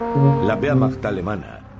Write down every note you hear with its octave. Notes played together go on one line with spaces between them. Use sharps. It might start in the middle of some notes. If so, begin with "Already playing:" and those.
Already playing: A#3
C#3
C3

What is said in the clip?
La Wehrmacht alemana